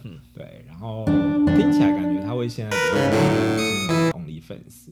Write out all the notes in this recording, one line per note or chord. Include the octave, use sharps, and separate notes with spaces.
D4
D4
A#4 B4
G#2 C#3
A2 D3 F#3
A2
D#6 C#7
E3 E4